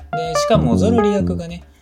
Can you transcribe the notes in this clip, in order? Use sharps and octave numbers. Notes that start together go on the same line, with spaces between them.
F5
D5
D#2
F#2
G#4
F2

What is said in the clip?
で、しかもゾロリ役がね、